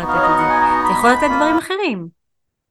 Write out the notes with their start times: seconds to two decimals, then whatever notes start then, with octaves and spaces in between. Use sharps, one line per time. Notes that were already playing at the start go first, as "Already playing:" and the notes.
Already playing: B3 D#4 F#4
0.08 F5
0.15 C#5
0.22 D#5
0.38 F#5
0.50 G#5
0.61 A#5
0.72 A#5
0.84 B5
1.29 A#3 F4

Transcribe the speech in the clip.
לתת את זה. זה יכול לתת דברים אחרים.